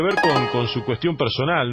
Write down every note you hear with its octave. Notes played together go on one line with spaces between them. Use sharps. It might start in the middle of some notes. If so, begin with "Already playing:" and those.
G#4
G#5
A#5
G4
G#4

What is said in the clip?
ver con, con su cuestión personal,